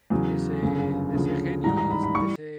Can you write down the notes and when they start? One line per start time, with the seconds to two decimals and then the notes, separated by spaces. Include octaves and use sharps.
0.10 E2 C#3 F#3
0.62 G1 F#2 C#3
1.14 D2 C#3 F3
1.64 A1 G#2 D#3 G3 A#5
1.77 A#5
1.90 B5
2.03 B5
2.15 E3 G3 C#6